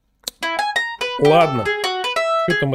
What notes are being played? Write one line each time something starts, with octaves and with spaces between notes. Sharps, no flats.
E4
G#5
A#5
B4
G4
A4
G#4
F#4
B4
E5
G#4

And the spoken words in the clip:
Ладно. Что там